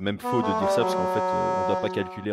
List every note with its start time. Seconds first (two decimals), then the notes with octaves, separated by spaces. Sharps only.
0.23 B3
0.42 A3
0.60 G3
0.78 F#3